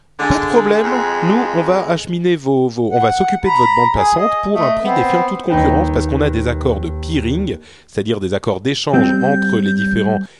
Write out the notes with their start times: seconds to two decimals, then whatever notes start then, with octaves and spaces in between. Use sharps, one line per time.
0.19 D3 G#3
0.84 F2
2.91 F#5
3.45 A#5 B5
3.95 G#4 G#5
4.16 D#5
4.52 A3 D#5
4.81 B3 C4 B4
5.50 D#2 G3 D#4 B4 G5
8.93 G3 C4 G6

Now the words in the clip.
pas de problème, nous on va acheminer vos, on va s'occuper de votre bande passante pour un prix défiant toute concurrence parce qu'on a des accords de peering, c'est-à-dire des accords d'échange entre les différents